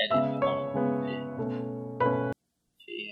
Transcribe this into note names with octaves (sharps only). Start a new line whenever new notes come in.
C#3 G#3 B3 E5 E6
C#5 C#6
C#3 G#3 B3
B2 A3 C#4
B2 A3 C#4 B4 B5